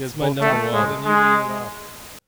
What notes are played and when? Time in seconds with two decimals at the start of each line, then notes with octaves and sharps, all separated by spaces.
0.41 A3
0.74 G#3
1.05 G#3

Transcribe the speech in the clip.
guys It's my both number talk one. Well, about then you lead it off.